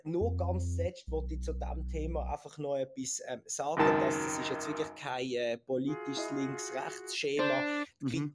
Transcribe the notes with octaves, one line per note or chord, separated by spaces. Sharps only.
F2
B1
G#1 C#2 F#2 D#3 A5
F4 F#4 G#4
E4 D#5
D4 C5